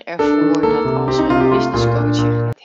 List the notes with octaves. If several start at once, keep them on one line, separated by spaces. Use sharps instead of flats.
D4 A4
D#3
A#3 A4
C3
C4 G4
D#4
C3 F4
G4
A3 F4
A#2 F4
D4
A#2